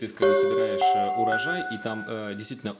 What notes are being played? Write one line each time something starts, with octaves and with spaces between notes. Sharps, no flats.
G4 C#5
F#5
F#6